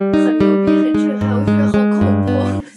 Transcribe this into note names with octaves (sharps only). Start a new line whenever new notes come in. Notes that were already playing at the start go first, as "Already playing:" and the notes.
Already playing: G3
D#4
G3
D#4
G#3
G#2
G#3
G#3
G2
B3